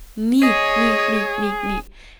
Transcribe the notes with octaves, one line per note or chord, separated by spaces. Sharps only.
G#4 C#5 D#5